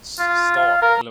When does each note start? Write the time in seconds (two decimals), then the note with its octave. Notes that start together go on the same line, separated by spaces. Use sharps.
0.19 F4
0.56 F5
0.82 A#4